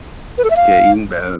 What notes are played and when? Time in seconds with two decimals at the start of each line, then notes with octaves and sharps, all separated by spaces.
0.38 B4
0.44 A4
0.50 E5
0.57 F5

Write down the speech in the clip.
که این